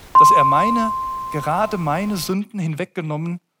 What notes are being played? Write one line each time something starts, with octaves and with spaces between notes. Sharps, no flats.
C6